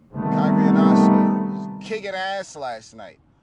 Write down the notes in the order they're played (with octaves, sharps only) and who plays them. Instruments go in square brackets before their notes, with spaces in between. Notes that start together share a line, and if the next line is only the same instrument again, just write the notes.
[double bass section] C3 D#3 G3 A3 B3